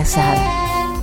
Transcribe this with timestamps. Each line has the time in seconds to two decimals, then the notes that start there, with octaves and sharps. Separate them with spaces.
0.11 G4
0.46 F4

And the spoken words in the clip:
asada.